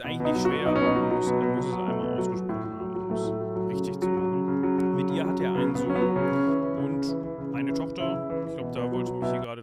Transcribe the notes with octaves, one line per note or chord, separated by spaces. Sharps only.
B2 B3
B2 D#4
F#3
F#4
F#3
B2 D#4
C#4
B2 D#4
F#3
F#3
B2
B2
F#3
F#3
B2 A3
B2
F#3
F#3
A2
A2
F#3
F#3
A2 A3
A2
F#3
F#3
C#3
C#3
F#3
F#3
C#3
C#3
F#3
F#3
C#3
C#3
F#3
F#3
C#3 B3
C#3 B3
F#3 C#4
B3
F#3
C#3 C#4
C#3
E3
E3
C#3
C#3
E3
E3
C#3
C#3
E3
E3
C#3 E4
C#3
E3
E3
B2
B2
F#3
F#3
B2 E4